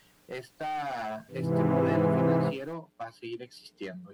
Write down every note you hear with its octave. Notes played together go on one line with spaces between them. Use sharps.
G#2 C3 E3